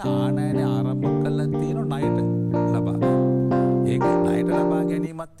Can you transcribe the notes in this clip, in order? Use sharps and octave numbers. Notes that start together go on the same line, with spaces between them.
C3 G3 D4
C3 G3 D4
D3 A#3 G4
D3 A#3 G4
A#2 F3 D4 A#4
A#2 F3 D4 A#4
C3 G3 C4 F4 C5
C3 G3 C4 F4 C5
F3 D4 G4 A#4
F3 D4 G4 A#4